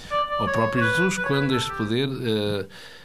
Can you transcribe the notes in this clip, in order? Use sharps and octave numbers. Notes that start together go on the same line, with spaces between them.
D5
D5
C#5
C#5
B4
B4
C#5
B4
A4
G4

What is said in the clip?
Ao próprio Jesus, quando este poder uh,